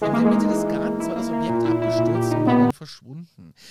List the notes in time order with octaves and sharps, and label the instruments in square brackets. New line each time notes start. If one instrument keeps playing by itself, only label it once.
[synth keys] E3 [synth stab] G#3
[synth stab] A#3
[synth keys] E3
[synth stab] G#3
[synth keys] D#4
E3
E3
A#3
E4
A#3
A#3
A#2
E4
E4
A#2
G4
D#4
[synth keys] A#2 [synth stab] B3